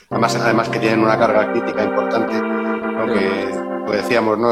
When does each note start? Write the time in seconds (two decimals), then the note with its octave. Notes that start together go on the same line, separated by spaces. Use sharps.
0.11 C3 G3 A#3 F4
0.65 C3 G3 A#3 F4
1.20 G3 C4 G4 A#4
1.74 G3 C4 G4 A#4
2.28 A3 E4 G4 A#4
2.82 A3 E4 G4 A#4
3.36 G3 C4 F4
3.91 G3 C4 F4